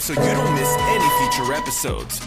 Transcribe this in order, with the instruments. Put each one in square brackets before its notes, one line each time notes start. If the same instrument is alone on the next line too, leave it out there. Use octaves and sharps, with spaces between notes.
[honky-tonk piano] D3 G#3 B3 [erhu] B5